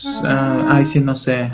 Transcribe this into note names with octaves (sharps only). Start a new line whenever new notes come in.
C#4
A3
G#3
C#4
D#4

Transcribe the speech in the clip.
Ah, ay, sí, no sé.